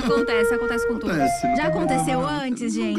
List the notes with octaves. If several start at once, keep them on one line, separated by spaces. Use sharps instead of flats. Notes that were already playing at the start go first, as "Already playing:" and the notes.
A#4
A#4
F5
F5
D#5
G5
G5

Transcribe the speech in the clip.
Acontece, acontece com tudo. Acontece, não Já aconteceu problema, antes, gente?